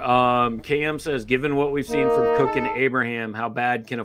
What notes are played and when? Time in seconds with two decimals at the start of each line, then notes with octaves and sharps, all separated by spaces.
1.88 A#3 D#4
2.43 D#4 G#4 A4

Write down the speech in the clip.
Um, Cam says, given what we've seen from Cook and Abraham, how bad can a